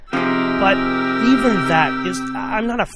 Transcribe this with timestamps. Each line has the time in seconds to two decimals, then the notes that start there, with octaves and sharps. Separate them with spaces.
0.13 C3 F3 G#3 D#4 G4 A#4 E6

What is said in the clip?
But even that is, I'm not a